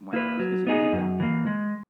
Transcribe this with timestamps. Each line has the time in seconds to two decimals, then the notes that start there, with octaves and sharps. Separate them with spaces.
0.13 A#3 E4 B4
0.39 F#3
0.67 B3 D#4 G#4
0.92 F#2
1.20 E3 A#3
1.47 G#3